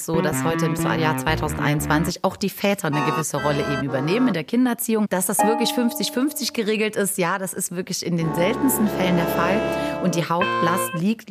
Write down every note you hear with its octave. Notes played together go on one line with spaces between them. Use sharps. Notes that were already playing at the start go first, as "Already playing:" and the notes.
F#3
C3
E3
E3
C3
A#1
D#2
D3
D2
B2 A3 F#4 A5 A#5 D#6
D#2 G#3 E5 G6
D#3 F#3 A#3
D4 D#5 G#5
C#2 A3 D4 F#4
D3 F3 E4
A#2 C5